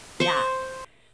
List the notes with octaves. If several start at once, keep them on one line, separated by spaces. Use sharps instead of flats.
C5 C#6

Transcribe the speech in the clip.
yeah.